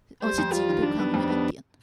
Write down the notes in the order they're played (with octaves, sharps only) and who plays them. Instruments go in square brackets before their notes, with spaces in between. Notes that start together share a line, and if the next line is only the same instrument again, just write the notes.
[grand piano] G3 [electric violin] C5
[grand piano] F2
[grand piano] G3 [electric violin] F4
[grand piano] D#3
[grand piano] G3 [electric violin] D4
[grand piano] B3
F2
B3